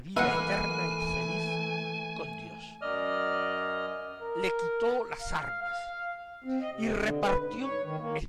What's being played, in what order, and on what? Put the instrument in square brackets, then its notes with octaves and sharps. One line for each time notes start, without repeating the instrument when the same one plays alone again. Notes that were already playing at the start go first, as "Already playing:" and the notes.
[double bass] E3 A3 [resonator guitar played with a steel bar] A#3 B4 [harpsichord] E4 F#5 [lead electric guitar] G#5
[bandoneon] F#2 D#5 F6 [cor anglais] D5
[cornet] A#4
F5
F5
[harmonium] C4
D#5
C3
D3
B4
G#2
C#5
D#3
A#3